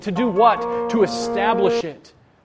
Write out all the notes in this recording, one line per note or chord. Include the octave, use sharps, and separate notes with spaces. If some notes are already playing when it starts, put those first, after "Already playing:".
F3
C#5
A#3
C5
A#2
G#4
A#4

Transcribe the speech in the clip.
To do what? To establish it,